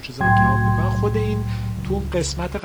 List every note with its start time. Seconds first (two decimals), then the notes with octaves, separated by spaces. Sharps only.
0.20 C2 A2 F#3 G5 C6 G#6
1.78 C#2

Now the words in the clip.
چیزا هم کباب می‌کنن. خود این تو اون قسمت